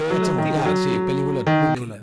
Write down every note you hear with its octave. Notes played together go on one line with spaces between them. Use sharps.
F#3
D#3
F#3
D#3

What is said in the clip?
que la echemos, antigua, ya, sí, peliculón, peliculón,